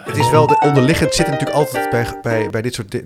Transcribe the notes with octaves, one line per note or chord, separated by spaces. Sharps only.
F#4 A4
A#5
A#5
A5
D#4 F#4 A4 F#5
D#5
D5
C5
D#4 G4 A#4 D5
D#5
D5
C5
D4 G4 A#4 D5
D#4 G4 A#4